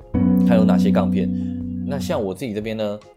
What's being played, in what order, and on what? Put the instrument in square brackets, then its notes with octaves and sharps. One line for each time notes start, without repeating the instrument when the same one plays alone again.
[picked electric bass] F#2 F#3 B3 C#4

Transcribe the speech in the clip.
它有哪些杠片？那像我自己这边呢？